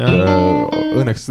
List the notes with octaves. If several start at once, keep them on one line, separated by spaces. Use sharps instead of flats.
F3
D4
D#4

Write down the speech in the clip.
äh, õnneks